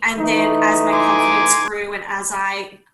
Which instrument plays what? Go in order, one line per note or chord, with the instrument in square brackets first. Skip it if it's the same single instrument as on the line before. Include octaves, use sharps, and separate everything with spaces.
[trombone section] E3 A3 D#4
[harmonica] G#5 C6 D6